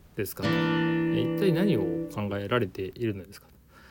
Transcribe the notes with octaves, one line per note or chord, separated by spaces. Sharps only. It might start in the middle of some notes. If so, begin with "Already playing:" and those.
E3 A#3 D4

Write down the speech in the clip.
ですかと、えー一体何を考えられているのですかと。